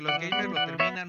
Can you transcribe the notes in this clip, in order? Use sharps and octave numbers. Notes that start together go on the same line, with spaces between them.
E3 D5 F#5
G3 B3 D5 F#5
E3 D5 F#5
B3 C#5 E5